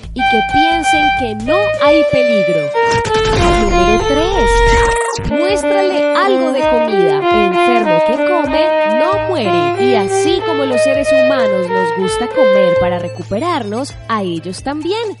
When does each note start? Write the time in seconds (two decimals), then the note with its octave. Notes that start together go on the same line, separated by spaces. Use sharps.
0.19 G5
0.52 G5
0.83 G5
1.47 D#5
1.79 D5
2.11 D5
2.75 A#4
3.07 A4
3.39 F4
3.71 F4
4.02 A4
4.34 A#4
5.31 D4
5.63 D4
5.94 D4
6.26 C4
6.58 D#4
6.91 G4
7.22 F4
7.54 F4
7.86 D#4
8.18 D4
8.50 D#4
9.45 F4
9.77 G4
10.09 G4
10.41 A4
10.73 D#5
11.05 D#5
11.37 C5
11.69 A#4
12.01 A4
12.33 C5